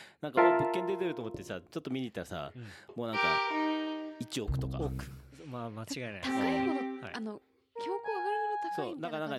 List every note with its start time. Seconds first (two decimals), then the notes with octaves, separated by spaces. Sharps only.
0.37 F4 A#4 E5 A5
3.13 G4 A#4
3.52 D#4
4.48 C2
6.25 C4 G4
7.75 A#4
8.04 G#5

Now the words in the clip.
なんか、お、物件出てると思ってさ、ちょっと見に行ったらさ、もうなんか、1億とか。奥。まあ、間違いない。高いほど、はいあの、標高上がるほど高いそう、みたないんかなんかね。